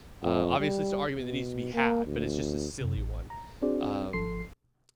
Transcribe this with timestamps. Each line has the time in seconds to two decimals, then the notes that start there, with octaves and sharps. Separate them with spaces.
0.23 F2
0.59 G3
1.19 B2
1.74 A#3
2.06 D2
2.81 F#2 C3
2.97 A1
3.30 A#5
3.62 C4 D4 F#4 G#4 C5 D5
4.13 G#1 F3 A4 C6 C7